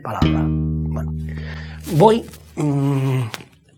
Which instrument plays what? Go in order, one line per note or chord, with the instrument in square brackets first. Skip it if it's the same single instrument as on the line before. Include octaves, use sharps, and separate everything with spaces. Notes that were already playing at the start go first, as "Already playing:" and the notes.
[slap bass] D#2 D#3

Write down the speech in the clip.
palabra. Voy mm,